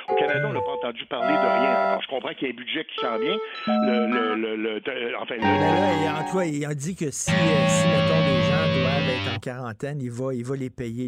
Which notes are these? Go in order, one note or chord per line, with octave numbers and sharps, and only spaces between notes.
G4 A4 C5 F#5 G#5
D5 F#6 G6 C7
B4 A5
G3 E5 F5
A4
E6
A3 D#5 F#5
B3 E6 G#6 A6
G2 F#4 G#4 C#5 G5 A#5
G2 E3 A3 C#5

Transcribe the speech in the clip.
Au Canada, on n'a pas entendu parler de rien encore. Je comprends qu'il y a un budget qui s'en vient. Le, enfin, le, Mais le- là, il- en tout cas, il a dit que si, euh, si, mettons, des gens doivent être en quarantaine, il va, il va les payer.